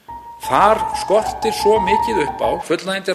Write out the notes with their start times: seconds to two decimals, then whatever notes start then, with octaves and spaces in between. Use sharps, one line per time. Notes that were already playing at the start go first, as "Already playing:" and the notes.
0.08 A#5
0.43 A5
0.51 A#5
0.59 A5
0.67 A#5
0.77 A5
0.93 G#5
1.20 F#5
1.26 G5
1.42 G#5
1.60 A5
1.76 A#5
1.87 A5
1.99 A#5
2.10 A5
2.27 G5
2.43 G#5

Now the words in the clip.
Þar skortir svo mikið upp á fullnægindi